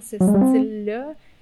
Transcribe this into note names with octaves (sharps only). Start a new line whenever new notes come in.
F#3
G#3
G3
C4